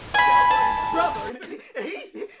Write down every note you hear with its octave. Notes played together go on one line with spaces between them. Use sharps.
G#5 B5
A5